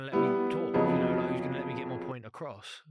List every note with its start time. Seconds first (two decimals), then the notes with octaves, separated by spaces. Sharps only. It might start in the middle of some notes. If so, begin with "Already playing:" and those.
0.12 G3 B3 E4
0.74 F2 C#3 F#3 B3 D#4